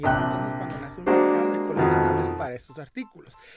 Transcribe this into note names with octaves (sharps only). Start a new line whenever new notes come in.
A#1 C3 G5 F#6
G#3 A#3 D4 F#4 G4 C5
F2 B2 D#3 F3